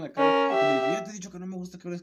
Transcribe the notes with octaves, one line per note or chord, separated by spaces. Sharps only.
C#4 A#4
G4 E5